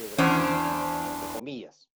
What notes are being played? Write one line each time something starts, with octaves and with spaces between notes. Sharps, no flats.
E2 C#4 D4 C5